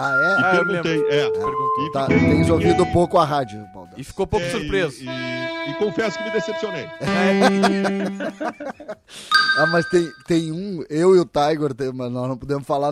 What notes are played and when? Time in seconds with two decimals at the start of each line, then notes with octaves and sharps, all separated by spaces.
0.04 F6
0.90 A4
1.44 C6
2.07 E2 G2 C3 E3 E4 C#7
2.65 F#5
5.07 E4
6.01 E4
7.07 G3
9.32 D#6 G6